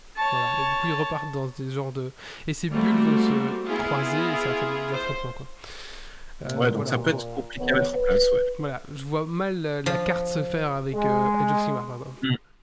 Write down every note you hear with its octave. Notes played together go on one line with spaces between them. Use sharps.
C#5 A5
G3 A3 A#3 C4 F#4
B3 E4 F4 G#4
C5
A#2
B1 D#3 B3 C#5
B4
F3
G#3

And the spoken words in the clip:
Voilà. Et du coup, ils repartent dans des genres de. Et ces bulles vont se croiser et ça va faire des affrontements quoi. Euh, Ouais, donc voilà, ça peut gros. être compliqué à mettre en place, ouais. Voilà, je vois mal la, la carte se faire avec euh, Age of Sigmar, pardon. Mm.